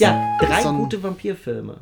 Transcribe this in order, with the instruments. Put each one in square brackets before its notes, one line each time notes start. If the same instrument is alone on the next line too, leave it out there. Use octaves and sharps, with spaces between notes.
[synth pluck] A2 [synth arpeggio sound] D5 [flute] G#5
[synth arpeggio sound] D2 G#4 E6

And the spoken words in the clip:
ja drei so gute Vampirfilme.